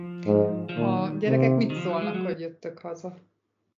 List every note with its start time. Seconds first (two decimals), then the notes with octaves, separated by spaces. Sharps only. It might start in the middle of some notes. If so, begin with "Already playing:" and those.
Already playing: F3
0.26 G#2
0.69 F3
0.76 A#2 D#3
1.27 C3
1.70 D#3
1.77 F3
1.89 F#3
2.02 G#3
2.14 F#3